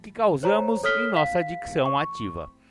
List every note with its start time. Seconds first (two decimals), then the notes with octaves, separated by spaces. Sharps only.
0.43 C5 C#5 A#5
0.84 A4 C#5 D#6 F6 B6 G7
1.14 F5 B6
1.86 C#6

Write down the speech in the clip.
que causamos em nossa adicção ativa.